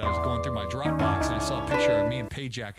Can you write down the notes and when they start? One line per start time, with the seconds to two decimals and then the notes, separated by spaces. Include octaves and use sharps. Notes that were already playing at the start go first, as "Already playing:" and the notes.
0.03 E2 D5 C6
0.85 D#2 C#4 D#4
0.99 F#2 C#4 E4 A5 D6
1.21 C#2 D#4
1.71 D4 B4